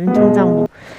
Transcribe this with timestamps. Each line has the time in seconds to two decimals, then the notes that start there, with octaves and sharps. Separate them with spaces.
0.07 B3
0.15 B1 B2 G#3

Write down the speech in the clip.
윤 총장 뭐